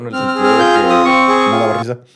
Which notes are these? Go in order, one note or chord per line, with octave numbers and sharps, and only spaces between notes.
C4 F6
F6
G#4
F6
F4 G6
F6
C4
D#6
C4 C#6
G#4
F4